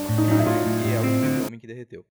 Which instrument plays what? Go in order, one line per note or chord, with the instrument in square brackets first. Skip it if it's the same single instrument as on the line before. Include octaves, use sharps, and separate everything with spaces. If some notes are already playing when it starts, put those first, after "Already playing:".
Already playing: [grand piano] D4
[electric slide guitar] A2
[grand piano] D#4
[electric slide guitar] F#3 [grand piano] D#4
[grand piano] E4
[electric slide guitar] A2 [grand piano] F4
[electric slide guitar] A2
A2
C4
D3